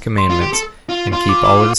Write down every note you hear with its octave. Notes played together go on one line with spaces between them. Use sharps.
C6
F4
G4
A4
F4
F4 C6
D6
D6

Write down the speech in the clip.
commandments, and keep all of his